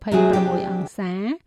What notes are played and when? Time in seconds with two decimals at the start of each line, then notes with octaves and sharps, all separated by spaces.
0.11 C3 F#3 G#3 F#4 G#4
0.33 C4 D4 G4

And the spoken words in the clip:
26អង្សា